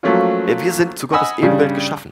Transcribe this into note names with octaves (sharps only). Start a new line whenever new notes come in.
F3 F#3 A3 A#3 C#4 F4
D#5 F#5 G#5 B5 D#6 E6
G2 C#3 G3